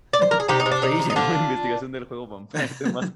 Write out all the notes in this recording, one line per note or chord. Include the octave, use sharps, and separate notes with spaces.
D5
C5
A#4
G#4
C3 D#4 G4
D#4
C3
D4
C3 D#4
C3
D#4
D3 D4 F4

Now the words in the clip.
hasta ahí llegó mi investigación del juego Vampire.